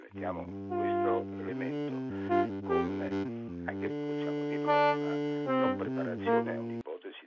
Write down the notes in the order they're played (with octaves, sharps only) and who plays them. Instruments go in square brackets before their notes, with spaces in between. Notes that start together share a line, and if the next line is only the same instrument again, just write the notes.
[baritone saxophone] G2
F2
F2
G2
[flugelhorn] F4
[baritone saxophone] C3
D3
C3
G2
[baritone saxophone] G2 [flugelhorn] F4
[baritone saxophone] A#2
G2
G2
[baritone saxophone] F2 [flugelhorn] G4
[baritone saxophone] G2
G2
C3
A#2
F2
G2
D3
[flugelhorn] D4
[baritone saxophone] C3 [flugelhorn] C4
[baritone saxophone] G2
C3
A#2
G2
[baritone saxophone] A#2 [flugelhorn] A#3